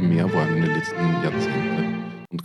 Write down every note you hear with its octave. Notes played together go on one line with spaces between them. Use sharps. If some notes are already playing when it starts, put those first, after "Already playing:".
Already playing: A2 G3
A4
A4
F4
A#2 F3 A3 G4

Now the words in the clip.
mehr geworden in den letzten Jahrzehnten? Und